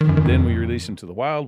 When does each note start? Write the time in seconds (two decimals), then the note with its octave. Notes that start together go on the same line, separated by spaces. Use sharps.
0.01 D#3
0.09 F#2
0.17 D#3
0.25 F2